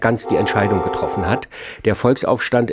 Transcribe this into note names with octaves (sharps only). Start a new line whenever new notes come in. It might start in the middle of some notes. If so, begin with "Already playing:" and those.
C4 F#4 G4 A4 A#4 F5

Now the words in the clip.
ganz die Entscheidung getroffen hat. Der Volksaufstand